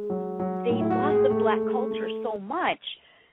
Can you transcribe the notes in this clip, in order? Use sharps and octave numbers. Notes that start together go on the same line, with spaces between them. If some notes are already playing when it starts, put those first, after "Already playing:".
Already playing: G#3
F#3
F#3
A2
E4
F#4
G#3
G#4
G#3 A3
G#3
A3